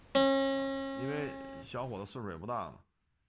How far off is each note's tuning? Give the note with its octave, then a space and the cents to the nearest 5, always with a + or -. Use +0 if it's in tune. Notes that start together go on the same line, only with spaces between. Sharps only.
C#4 -35